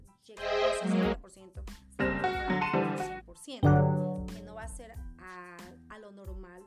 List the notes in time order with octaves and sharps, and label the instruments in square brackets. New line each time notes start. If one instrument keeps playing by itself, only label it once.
[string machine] G#4 C5 D#5 E5 G5
F#3 G#3 A#3
[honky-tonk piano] F#1 G3 C4 F6 A#6 E7
F#4
D3 F#3
F#5 A5 C6 D#7 E7
D3 E3 F3 G3
F#4
[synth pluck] G2 D3 F#3